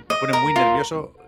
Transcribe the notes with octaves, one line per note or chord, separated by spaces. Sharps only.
D#5
A#4
F4